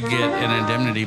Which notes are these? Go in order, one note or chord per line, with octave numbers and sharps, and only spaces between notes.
A#3
F4
D4
G4
D#4